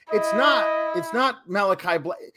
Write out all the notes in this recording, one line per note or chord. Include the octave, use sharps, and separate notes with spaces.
E4 D#5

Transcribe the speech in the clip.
It's not. It's not Malachi Black.